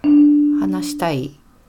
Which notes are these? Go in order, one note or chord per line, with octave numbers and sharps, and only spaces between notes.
D4